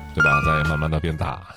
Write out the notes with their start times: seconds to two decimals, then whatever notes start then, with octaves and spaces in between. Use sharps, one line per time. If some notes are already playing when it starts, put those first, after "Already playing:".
0.20 F6
0.26 D#7
0.32 D6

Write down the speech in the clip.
对吧，在慢慢的变大，